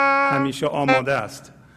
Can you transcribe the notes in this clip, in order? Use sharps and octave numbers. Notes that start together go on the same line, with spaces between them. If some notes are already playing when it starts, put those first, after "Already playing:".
Already playing: C#4
C4